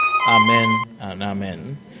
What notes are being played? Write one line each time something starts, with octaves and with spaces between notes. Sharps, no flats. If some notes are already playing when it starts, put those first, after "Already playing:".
Already playing: D#6
C6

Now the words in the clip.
Amen and amen.